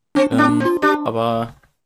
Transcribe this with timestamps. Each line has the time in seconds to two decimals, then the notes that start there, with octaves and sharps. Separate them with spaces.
0.15 C4 D4
0.32 C4
0.38 D4
0.44 C4
0.49 D4
0.60 C4
0.65 F4
0.82 D4 G4